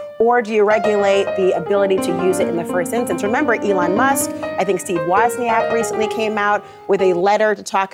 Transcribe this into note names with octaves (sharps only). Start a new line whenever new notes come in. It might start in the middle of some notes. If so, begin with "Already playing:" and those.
Already playing: D5
F5
D#5
D5
C5
D#5
D5
A#4
G#4
D4
C4
G4
F4
D4
A#3
A#3
C4
C4
C4
C4
D4
D4
D4
D#4
C4
D4
D#4
D#5
C5
A#4
F5
D#5
D#5
G#4
G4
G#4
G#4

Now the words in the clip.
Or do you regulate the ability to use it in the first instance? Remember, Elon Musk, I think Steve Wozniak recently came out with a letter to talk